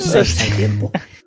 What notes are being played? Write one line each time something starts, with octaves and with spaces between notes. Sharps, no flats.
E3
C#3
E2
G2
G#2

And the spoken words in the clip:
seis al tiempo.